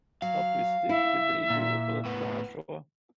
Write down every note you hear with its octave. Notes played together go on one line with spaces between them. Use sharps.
F#3 F5
E4 E5
A#2
A2 B3